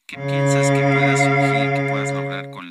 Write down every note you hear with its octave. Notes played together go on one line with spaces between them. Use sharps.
C#3 F5